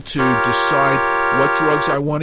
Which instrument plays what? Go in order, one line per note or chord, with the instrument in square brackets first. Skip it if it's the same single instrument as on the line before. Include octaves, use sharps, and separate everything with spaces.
[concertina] F4 G4 A#4 C#5